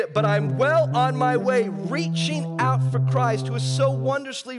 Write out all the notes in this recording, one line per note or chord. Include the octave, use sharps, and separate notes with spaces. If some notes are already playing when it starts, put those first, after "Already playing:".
D3
C3
D3
G3
E3
E3
C3
C3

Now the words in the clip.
it, but I'm well on my way, reaching out for Christ, who has so wondrously